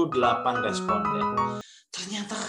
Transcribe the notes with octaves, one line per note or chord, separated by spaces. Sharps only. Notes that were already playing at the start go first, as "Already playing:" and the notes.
D#6
B3 C#6 E6
B3
D#6 F#6
F#3
G#3 C#6 E6
B5 D#6
G#3
B5 D#6
B2
A#5 C#6